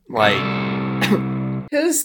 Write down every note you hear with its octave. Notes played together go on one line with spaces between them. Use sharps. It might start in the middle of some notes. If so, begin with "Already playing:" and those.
C2 A4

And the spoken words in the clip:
Like Who's